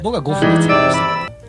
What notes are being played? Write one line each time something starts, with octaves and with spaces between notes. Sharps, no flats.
G3
E3 G#3 D#4
C3 D5 E6 D7
B5 E6